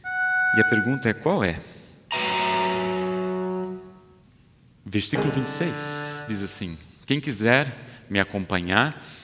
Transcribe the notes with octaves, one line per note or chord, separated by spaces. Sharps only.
F#5
F#3 B4 E5 A#5
C2 D3 G#3